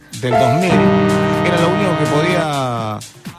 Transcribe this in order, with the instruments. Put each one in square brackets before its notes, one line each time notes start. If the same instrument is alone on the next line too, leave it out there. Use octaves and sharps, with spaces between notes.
[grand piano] A4 E5 F5
[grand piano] B1 G2 G3 [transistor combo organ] D#3